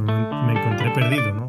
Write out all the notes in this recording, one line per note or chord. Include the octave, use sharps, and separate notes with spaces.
A3
D3
G3 A4
F4
D3 B4
A4
D4 E5
E5
D5